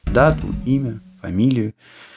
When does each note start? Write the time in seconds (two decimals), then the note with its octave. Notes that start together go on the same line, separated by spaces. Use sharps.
0.07 F#3
0.18 D#3
0.30 B3
0.41 G3
0.52 F#3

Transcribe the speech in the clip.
дату, имя, фамилию,